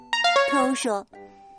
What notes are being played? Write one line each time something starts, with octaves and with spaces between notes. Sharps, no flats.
A#5
F5
C#5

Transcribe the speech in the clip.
特欧说